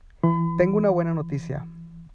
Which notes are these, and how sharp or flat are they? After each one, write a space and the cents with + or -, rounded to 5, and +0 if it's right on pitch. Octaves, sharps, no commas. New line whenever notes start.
E3 +20 B5 +40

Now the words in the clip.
Tengo una buena noticia.